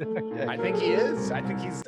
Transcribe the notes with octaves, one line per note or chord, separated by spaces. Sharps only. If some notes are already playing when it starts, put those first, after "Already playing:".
A3
A#2
F#3 A#4
A4
G#4
A4
A3 A#4
C2
C2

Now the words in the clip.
okay. I think he is. I think he's.